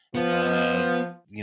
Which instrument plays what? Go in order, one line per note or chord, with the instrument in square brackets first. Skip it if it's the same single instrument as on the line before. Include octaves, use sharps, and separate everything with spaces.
[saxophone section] F3 [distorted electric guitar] B3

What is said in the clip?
uh you